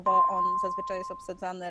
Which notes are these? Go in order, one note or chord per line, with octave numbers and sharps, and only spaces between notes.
C6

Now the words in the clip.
bo on zazwyczaj jest obsadzany